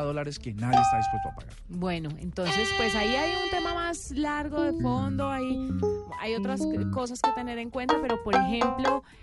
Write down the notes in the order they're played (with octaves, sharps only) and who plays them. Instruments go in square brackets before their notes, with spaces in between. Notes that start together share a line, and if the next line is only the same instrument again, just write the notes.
[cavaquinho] G5 D#6
[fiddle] G4 G5
[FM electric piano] E4
B2
G2
D#6
C4
F#2
G#4
B5
G3
D#4
G2
[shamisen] A4
D#4 A#4
A#4
C4 C5 G5
B3 C4
G#4 C5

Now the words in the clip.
dólares que nadie está dispuesto a pagar. Bueno, entonces, pues ahí hay un tema más largo de fondo, hay, hay otras cosas que tener en cuenta, pero por ejemplo,